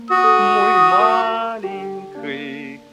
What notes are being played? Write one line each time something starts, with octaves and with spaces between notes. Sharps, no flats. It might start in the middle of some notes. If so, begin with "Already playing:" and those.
F#4 D#6